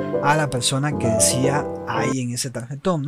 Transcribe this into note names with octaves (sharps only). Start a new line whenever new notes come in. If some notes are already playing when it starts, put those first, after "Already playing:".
Already playing: G2 D3 G3 C5 E5
B4 D5
F#2 E3 A3 E4
E5
D5
C5
G4 B4
D3 A3 A4 C5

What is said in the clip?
a la persona que decía ahí en ese tarjetón.